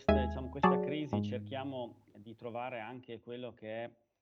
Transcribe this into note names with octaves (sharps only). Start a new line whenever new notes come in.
D#2 G#3 E5 G#5 G#6
F#3 F#4 G#4 D5 A5
G#2